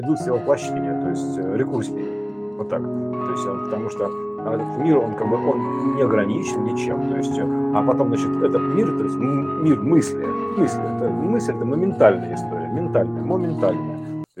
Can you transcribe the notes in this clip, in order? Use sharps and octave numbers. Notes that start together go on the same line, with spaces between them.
F#5
F5
F3 D#5
C#3 F5
F#5
F3 F5
D#4
G#3
G#3
B2 D#5
G#3 C#6
D#6
C#6
G#3 D#6
G#3 C#6
D#3 F#5
G#5
G#3 F#5
G#5
B2 A#5
B5
B5
C#4 C#6
C#6
F#3 C#6
B2 G#5
C#3 F5
C#3 G#5
C#3 D#6
F#3 D#6
D#6
C#3 D#6
D#6
G#3 D#6
D#6
F#2 D#6
D#6
G#3
A#3 C#6
F5
A#2 F#5
F3 G#5
A#3
A#2 F#5
F5
F#5
F3 G#5
A#2
D#4
D#3 B5
D#3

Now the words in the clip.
идут все воплощения, то есть э, рекурсии. Вот так. То есть, потому что этот мир, он как бы, он не ограничен ничем, то есть, э, а потом, значит, этот мир, то есть мир мысли, мысли, это, мысль это моментальная история, ментальная, моментальная, то